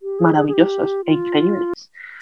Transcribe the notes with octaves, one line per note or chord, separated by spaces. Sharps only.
G4
G#4
G#4
G#4
G4
F4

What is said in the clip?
maravillosos e increíbles.